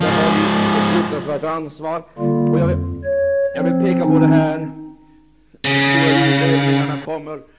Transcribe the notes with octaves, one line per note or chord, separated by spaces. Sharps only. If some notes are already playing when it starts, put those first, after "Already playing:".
G#2 F3
D3 G3 A#3 F4
F2
C#5
F3 C4
D#3 C4 C#4 D#4
C#3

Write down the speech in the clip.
där har vi ett fruktansvärt ansvar. Och jag vill, jag vill peka på det här. De stora jordbävningarna kommer.